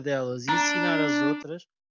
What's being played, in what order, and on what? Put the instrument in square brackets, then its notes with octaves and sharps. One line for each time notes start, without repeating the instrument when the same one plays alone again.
[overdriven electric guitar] D4 [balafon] A#5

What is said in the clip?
delas e ensinar as outras,